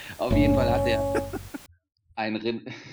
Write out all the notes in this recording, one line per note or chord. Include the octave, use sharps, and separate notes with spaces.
F#1 A2 C#4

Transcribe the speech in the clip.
Auf jeden Fall hat er ein,